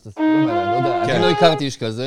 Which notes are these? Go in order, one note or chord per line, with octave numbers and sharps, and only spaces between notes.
D#4
F4
G#4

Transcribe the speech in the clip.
את הסיפורים האלה, אני לא יודע, כן. אני לא הכרתי איש כזה.